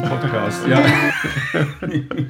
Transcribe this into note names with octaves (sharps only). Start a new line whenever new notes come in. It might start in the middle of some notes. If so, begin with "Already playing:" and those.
Already playing: F4
F3
F2
F3
D3
D4
D3 E4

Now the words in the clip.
Podcast. Ja,